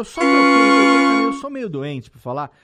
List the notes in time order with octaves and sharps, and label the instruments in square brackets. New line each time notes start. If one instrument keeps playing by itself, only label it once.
[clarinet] C#4 [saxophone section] F4 B4 [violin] C#6